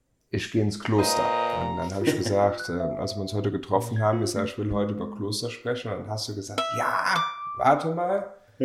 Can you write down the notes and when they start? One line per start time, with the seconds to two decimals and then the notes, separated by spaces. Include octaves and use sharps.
0.98 A#2 B4 C5 D#5 A#5
2.01 F4
2.60 F#6
2.80 E5
3.75 A#2
3.96 G#6
4.13 F4
4.36 A3
4.71 G#3
6.58 E5
7.16 D6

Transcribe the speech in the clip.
ich gehe ins Kloster. Und dann habe ich gesagt, äh, als wir uns heute getroffen haben, ich sage, ich will heute über Kloster sprechen. Und dann hast du gesagt, ja, warte mal,